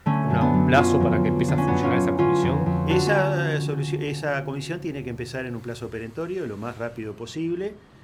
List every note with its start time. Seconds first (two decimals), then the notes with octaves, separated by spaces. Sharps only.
0.06 D3 A3 C#4
0.30 F#2
0.41 B3 D4
0.54 F#2
0.77 D3 C#4 F4
1.00 F2
1.25 F2
1.48 D3 D4
1.58 C#4
1.67 F#2 B3 D4
1.83 C#4 F4
1.95 F#2
2.18 D3 C#4 F4
2.43 F2
2.66 F2
2.88 D3 D4 F#4
3.07 C#4